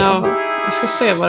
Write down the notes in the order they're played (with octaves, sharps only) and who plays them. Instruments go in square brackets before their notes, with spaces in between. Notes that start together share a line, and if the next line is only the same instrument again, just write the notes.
[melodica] D#4 E4 [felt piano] G4 [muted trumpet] G#4 [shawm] E5